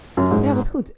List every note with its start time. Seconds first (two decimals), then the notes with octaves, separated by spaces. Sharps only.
0.17 F#2
0.31 G#2